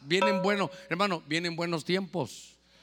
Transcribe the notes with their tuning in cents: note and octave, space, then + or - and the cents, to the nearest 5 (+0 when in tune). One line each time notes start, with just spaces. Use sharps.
C#5 +0 B5 -35 E6 +0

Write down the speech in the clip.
Vienen buenos, hermano, vienen buenos tiempos.